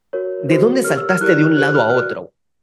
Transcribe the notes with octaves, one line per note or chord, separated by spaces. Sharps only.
F#4 A#4 C#5
F#4 A4 C5
G4 A#4 C#5 F6
E6
F6
E4 G4 A#4 D5 F#6
G4 C5 F#6
F6
F6
F#4 A#4 D5 F#6